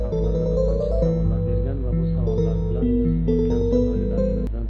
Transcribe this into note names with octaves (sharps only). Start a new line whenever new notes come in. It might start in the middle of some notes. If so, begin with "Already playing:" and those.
Already playing: A1 G2 G3 B4 C#5 D#5
E3 A4
A#4
E3 B4
B4
A1 C5
C#5
A1 D5
E5
E3 B4
G2
G2
G2
E3
G2
A4
E3 A#4
G2
B3
E3
B3 A4
A4
G2 A#4
A#4
B3 B4
G3
G3 C5